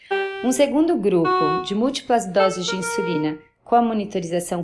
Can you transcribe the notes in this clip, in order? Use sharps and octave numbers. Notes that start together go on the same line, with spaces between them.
G4
F#4
A4
A#4
A#4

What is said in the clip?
Um segundo grupo de múltiplas doses de insulina com a monitorização